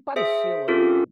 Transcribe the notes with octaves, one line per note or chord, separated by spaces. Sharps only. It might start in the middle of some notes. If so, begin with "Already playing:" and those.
G#4 C5 E5 D7
C4 C#4 F4 G4 A4 A#4